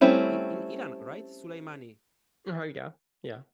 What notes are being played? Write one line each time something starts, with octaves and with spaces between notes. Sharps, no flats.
G3 A3 C4 C#4 E4